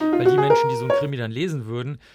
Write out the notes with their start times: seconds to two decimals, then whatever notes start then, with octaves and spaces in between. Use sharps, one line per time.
0.00 D#4
0.13 F4
0.25 F#4
0.38 G#4
0.50 A#4
0.90 C#5